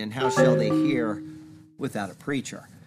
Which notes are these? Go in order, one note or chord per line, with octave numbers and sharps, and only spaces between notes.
G4 A5
D#3 B3 F#4 C5
D#4